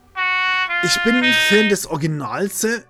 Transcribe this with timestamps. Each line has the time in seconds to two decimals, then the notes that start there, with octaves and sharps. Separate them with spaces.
0.17 F#4
0.69 F4
1.22 D#4